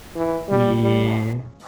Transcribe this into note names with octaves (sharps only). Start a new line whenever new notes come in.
E3
G3
G3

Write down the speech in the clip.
E